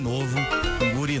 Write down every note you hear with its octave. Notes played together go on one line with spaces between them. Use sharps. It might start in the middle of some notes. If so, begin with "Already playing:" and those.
F#4
F5 F#5 C#6
D#4 D#6 F6
F4 F#5
C5 F#5